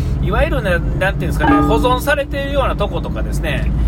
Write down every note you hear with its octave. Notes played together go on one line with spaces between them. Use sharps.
D4 E4 A4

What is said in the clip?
いわゆるね、なんていうんですかね、保存されているようなとことかですね、